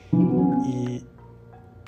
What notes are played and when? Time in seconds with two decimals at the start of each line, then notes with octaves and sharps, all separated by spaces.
0.13 E3
0.21 F#3
0.29 B3
0.37 C#4